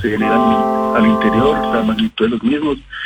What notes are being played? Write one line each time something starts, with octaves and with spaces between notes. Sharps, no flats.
A3 C4 G4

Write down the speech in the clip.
se generan al interior, la magnitud de los mismos